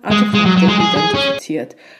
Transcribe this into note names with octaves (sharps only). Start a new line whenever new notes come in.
G#3
G#3
F#3
F#3
G#3
G#4
G#4
C#4